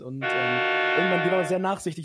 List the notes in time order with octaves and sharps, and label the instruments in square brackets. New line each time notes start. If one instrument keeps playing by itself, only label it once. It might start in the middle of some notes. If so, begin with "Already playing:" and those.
[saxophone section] D3 D#3 F4 F#4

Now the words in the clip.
Und ähm, irgendwann, die war sehr nachsichtig.